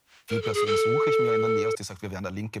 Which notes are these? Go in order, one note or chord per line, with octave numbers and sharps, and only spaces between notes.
A#4
A4
G#4
A4